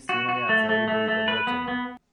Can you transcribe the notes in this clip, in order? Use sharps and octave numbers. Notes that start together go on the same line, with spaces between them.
F#4
F#4
A3
A3
A3
A3
B4
B3
B3